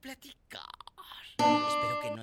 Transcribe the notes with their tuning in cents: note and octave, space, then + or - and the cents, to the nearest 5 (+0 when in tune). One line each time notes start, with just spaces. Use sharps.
D4 +15